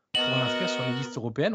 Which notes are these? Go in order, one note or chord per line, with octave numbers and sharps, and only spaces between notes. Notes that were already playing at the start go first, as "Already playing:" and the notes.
B3 F#4 A#4 D#5 F#7